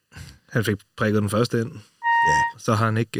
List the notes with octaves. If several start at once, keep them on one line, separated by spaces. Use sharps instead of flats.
A#5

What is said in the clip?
Han fik prikket den første ind. Ja. Så har han ikke...